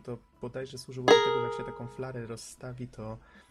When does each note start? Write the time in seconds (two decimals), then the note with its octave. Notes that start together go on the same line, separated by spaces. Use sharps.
1.08 G#4 A#4